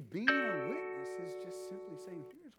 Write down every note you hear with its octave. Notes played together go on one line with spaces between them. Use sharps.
F#4 A4 D5 E6 G6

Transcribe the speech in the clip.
being a witness is just simply saying, here's